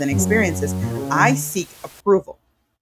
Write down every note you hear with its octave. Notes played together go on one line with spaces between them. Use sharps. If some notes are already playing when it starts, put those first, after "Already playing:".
G2
F#2
A#2
C#3
D3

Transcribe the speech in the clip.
and experiences, I seek approval,